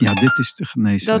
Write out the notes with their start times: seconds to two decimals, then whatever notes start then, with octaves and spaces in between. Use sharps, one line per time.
0.07 A5
0.17 G#5
0.27 F6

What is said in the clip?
Ja, dit is de geneeswijze.